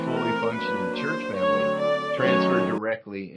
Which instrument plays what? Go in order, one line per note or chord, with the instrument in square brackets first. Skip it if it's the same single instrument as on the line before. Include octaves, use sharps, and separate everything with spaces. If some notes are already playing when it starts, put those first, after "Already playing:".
Already playing: [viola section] E3 A3 C4
A#4
F#3 A#3 D4 B4
C5
D3 F#3 A3 C4 C#5
D5
D#3 F#3 A3 C#4 C#5